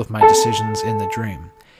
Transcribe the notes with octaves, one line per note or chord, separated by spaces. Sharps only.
A4 A5